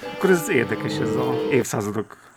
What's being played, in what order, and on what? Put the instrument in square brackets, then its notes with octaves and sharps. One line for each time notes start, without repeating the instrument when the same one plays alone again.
[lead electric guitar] D4 [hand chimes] B4 G#5
[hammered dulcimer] G#2 [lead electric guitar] D3
[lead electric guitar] G2 [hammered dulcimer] D#3 D#4 [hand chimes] A4
[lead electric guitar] F4
G4 B4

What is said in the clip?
Akkor ez érdekes, ez a évszázadok